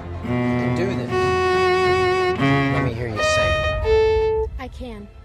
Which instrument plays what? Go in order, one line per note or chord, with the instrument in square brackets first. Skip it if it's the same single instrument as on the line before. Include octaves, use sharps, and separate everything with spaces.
[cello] B2
F#4
C#3
[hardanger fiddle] D#5
A4